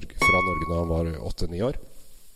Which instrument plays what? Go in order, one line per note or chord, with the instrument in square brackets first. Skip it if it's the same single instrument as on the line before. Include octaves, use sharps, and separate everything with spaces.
[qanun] C#6